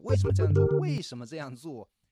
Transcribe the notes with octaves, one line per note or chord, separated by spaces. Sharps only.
G2 A4 C5
G4 A#4
G2
F#4 A4
D3
G4 A#4
D3